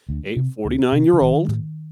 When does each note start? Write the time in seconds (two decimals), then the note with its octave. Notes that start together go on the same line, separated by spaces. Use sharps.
0.09 D2
0.36 C3
0.65 D2
0.92 C3
1.13 D3
1.21 A1 D#3
1.48 A2